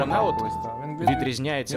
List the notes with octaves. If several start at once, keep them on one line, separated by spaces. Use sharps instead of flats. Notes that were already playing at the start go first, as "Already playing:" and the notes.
Already playing: E1 D#2 D#3 A3
G#5
A5
F#5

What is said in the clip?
вона от колись. Він від- відрізняється